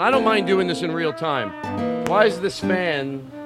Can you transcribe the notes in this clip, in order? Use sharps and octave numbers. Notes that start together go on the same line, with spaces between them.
A#3 C4 E4 A4
G2 B3 A5
E3 A#3
G3 D4